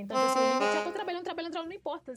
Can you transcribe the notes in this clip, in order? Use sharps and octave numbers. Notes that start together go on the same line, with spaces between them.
C4
C4
G#3